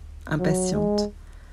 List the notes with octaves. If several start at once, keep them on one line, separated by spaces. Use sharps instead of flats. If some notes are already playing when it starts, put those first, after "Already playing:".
F#3
G#3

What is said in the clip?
impatiente,